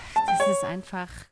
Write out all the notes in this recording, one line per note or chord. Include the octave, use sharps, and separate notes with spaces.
A5
G5
C#5